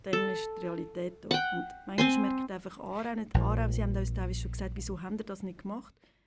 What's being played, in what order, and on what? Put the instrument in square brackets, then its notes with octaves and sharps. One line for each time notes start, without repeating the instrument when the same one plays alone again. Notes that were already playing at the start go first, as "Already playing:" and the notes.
[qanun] A4
F#5 G5
C4 G#5 C6
[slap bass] A#1 F3